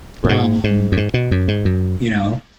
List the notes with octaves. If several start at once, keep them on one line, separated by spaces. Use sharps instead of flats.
B2
G#2
G#2
F#2
G#2
B2
F#2
G#2
F#2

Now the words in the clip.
Right. um, you know,